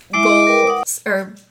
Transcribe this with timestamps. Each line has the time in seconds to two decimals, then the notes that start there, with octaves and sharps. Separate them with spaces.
0.14 G#3 E4 E5 D6
0.47 A#4 B4 G5
0.67 F#5 D#6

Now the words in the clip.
goal or